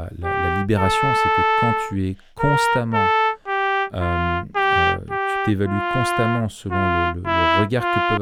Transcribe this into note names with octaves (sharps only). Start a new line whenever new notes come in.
G4
A4
A#4
A4
G4
F4
G4
G4
F4
F4
E4
F4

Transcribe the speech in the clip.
libération, c'est que quand tu es constamment, euh, euh, tu t'évalues constamment selon le, regard que peuvent